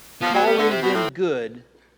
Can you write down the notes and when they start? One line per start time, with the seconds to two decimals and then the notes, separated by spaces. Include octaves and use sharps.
0.22 F3 B3
0.30 A#3
0.34 F#3
0.39 B3
0.46 G3
0.58 D3
0.70 C3 C4
0.82 B2
0.94 A2